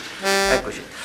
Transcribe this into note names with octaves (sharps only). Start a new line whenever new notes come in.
G3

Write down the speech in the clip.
Eccoci.